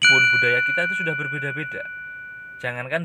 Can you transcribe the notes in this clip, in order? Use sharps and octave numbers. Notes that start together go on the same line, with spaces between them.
F#6 D7 F#7